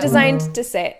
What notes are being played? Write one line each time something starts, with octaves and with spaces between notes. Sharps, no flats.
C3
A#3
D#3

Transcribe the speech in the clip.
designed to sit.